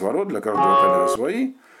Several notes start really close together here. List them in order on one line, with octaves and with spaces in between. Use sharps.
F#4 G#4 F5 C#5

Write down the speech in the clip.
ворот, для каждого колена свои,